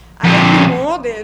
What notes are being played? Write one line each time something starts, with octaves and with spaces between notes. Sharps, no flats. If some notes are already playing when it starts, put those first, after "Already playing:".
F2 A#2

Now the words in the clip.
avec l'humour,